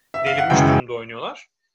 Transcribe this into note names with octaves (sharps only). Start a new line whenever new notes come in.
E5
F5
F#5
F#2 C#3 E3 G#3 G5